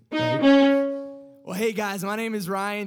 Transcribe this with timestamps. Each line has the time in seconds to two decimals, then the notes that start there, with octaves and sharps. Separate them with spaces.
0.12 D#4
0.42 C#4